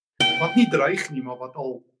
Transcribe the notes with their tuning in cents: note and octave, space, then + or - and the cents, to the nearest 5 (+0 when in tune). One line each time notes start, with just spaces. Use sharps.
G5 -20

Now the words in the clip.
Wat nie dreig nie maar wat al